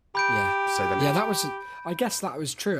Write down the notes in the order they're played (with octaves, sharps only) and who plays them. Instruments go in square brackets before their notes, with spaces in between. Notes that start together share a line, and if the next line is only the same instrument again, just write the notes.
[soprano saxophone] G4 [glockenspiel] B5 G6 D7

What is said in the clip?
Yeah. So then, Yeah, that was. I guess that was true.